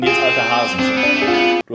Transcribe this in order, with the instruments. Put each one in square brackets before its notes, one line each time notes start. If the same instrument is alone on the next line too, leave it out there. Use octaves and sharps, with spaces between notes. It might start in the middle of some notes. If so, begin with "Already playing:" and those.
[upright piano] F4
[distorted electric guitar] C4 [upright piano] G#4
[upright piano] C4 [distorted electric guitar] D4
[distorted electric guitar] B3
[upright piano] D4
[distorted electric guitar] A3
[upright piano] G#4
F4
[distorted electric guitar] B3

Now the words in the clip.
die jetzt alte Hasen sind. Du